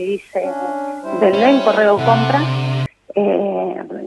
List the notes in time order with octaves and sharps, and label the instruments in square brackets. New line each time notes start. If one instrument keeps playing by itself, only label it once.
[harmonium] C#4 D4
G3 E4 C5
[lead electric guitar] C#4
[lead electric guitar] C3 [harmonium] E4 A4 F#5
[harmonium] D3